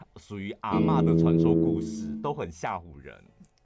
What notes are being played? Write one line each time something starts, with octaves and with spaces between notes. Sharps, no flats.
E2 E3 A3 D#4